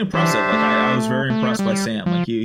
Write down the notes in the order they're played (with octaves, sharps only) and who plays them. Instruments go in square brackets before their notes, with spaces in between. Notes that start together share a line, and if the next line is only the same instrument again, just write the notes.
[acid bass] E3 [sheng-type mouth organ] D4 G4 C5 E5 A5
[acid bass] A3
A3
G3
F3